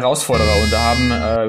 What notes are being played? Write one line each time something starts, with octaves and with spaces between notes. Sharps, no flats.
D#2 G#4